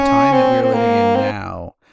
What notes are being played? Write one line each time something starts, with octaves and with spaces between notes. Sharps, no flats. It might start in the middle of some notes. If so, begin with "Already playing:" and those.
Already playing: C#4
C4
C4
A#3
C4